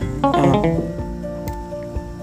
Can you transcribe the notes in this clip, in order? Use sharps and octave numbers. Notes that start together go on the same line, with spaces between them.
C#4
F4
F3
G#3
E3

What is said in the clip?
ah,